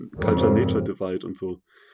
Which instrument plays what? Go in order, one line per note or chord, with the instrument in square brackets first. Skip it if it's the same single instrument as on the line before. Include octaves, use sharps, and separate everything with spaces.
[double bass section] G#1 F2 C#3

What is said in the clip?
Culture Nature Divide und so.